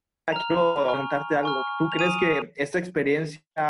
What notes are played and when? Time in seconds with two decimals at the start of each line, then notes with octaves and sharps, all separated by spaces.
0.32 A#5 F6 F7
0.88 G#5 C#6 F6
1.43 G#5 C#6 F6
1.92 F7
1.99 G#5 D#6 D#7